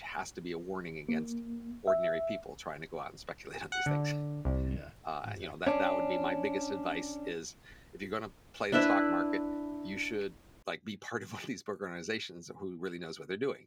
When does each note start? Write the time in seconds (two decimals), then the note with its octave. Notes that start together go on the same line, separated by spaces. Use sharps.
1.09 A#3
1.87 E5
3.72 F#5
3.86 D3
4.45 C2
5.67 C#4 D4
8.72 D4 E4 B4 E5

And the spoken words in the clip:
has to be a warning against ordinary people trying to go out and speculate on these things. Yeah, uh, exactly. you know that that would be my biggest advice: is if you're going to play the stock market, you should like be part of one of these broker organizations who really knows what they're doing.